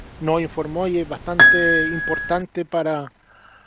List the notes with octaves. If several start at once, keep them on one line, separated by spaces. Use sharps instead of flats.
G#6